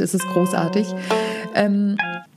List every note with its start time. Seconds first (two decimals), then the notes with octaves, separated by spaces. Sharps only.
0.20 F#3 C5
1.10 A3
1.99 F3 F5 G#5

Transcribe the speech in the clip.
Es ist großartig. Ähm,